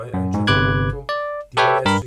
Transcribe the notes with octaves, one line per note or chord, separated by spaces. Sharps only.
F#2
G#2
G1 C3 B4 D6 F#6 G#6
D5
G4 A4 B4 C#5 E5 G5
G2 A#4 B5